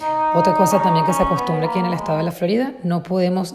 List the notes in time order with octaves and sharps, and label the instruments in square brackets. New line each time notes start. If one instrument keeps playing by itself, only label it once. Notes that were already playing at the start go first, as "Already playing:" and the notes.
Already playing: [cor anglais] D#4
C#4
D#4
D#4
C#4
B3
A#3
G#3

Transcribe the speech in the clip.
Otra cosa también que se acostumbra aquí en el estado de la Florida, no podemos